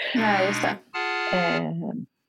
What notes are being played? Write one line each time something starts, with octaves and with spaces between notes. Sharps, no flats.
B2 G#3 D4 D#4 A6 A#6
F4 G#4 F#5 A5 F6